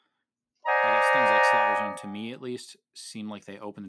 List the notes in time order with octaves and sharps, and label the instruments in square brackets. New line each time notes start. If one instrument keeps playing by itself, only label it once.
[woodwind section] C5 D5 D#5 F#5 G#5 A#5